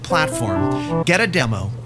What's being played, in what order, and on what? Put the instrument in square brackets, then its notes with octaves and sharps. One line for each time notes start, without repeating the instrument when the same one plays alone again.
[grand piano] C4
E4
E4
[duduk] C3 [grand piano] D4
[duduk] E3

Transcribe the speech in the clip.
platform, get a demo,